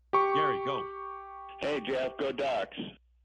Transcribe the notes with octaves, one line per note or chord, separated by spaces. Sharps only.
G4 C#6